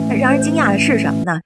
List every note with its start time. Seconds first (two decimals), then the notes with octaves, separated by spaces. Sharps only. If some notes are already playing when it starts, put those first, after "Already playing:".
Already playing: A2 E3 A3 C#4
0.27 C5